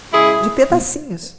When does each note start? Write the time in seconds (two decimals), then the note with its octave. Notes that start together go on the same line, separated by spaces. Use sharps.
0.11 C#3 G#3 E4 G#4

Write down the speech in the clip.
De pedacinhos.